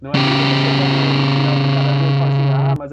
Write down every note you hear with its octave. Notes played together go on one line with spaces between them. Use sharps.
C#3 G4